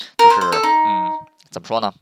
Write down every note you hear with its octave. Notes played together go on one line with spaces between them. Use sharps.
A#4
C5
C5
A4
D#4